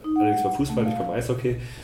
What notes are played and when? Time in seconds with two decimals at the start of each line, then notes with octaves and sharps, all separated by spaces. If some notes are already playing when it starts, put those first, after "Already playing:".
0.04 D#4
0.16 F#5
0.70 A3
0.86 F5